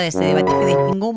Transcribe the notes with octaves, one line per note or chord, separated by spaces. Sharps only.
F#2
C#3 B5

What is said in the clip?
de ese debate. De ningún